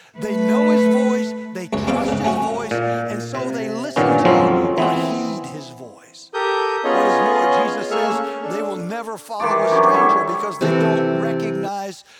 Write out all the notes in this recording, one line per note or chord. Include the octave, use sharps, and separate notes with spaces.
A3 B4
C#2 F#2 C#5
E2 G3 C4 G4 D5 F5
G#2 C#3
A3 C#4 F#4 C#6
A#2
C3
G2 A#2 D#3 B3 C#4
F2 F3 F#3 G#3 C4 C#4
E3 B3 C4
G4 A4 A#4 D#6 G6
B3 C#4 F4 G#4 C#5 D#5
A3 A#3 G#4 E5 C#6 F6
C#4
D4 A4
D#3 E3 G#3 D5
D3 F#3 G3 C#4
D3 G3 E4
C3 E3 A4